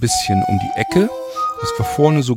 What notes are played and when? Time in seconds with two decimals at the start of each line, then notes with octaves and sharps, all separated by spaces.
0.08 F#5
0.25 F#5
0.57 G5
0.88 E4
1.06 C5
1.35 D#6
1.57 A#4
1.81 F#5
1.99 D#5